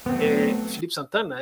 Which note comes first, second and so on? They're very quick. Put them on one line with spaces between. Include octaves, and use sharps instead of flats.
B3 C4 A3 F#3